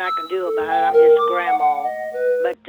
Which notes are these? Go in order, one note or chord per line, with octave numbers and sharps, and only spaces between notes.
E6
A4
G5
A#4
D6
F#5
F#5
D#5
B4